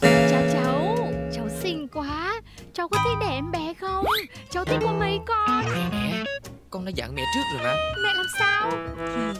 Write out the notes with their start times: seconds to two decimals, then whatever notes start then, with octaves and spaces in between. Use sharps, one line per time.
0.03 C#3 E3 A#3
2.93 G#1 G5 B5 D#6
4.67 D#3 F3 G#3 D#4
4.81 E3 A4
5.48 B3
5.61 A#2
5.74 F3
5.92 G#3
6.12 A3
6.26 C#5
7.17 A#5
7.61 D#5
7.95 F#6
8.34 G5
8.63 E3
8.95 E3